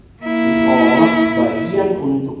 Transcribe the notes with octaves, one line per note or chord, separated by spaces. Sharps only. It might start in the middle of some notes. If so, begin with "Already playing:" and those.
A#3 E4